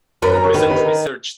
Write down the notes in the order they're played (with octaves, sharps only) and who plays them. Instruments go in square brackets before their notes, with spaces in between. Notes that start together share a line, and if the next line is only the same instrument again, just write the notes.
[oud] F#2 [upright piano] B4 B5
[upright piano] A#4 A#5
C#5 C#6
[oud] D#3 [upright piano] B4 B5
[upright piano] B4 B5
A#4 A#5